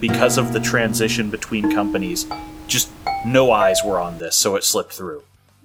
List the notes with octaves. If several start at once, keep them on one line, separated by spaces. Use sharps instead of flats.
B2 A#3 E4 G#4
D#4
G#5
G5
E5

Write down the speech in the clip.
because of the transition between companies, just no eyes were on this, so it slipped through.